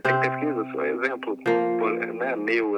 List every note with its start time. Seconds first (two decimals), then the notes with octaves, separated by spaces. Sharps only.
0.05 C3 C4 G4
1.46 F3 A#3